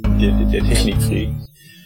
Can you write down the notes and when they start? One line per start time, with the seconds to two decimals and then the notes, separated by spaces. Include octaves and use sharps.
0.04 G#1 G#3
0.60 G#1
0.91 D2 A2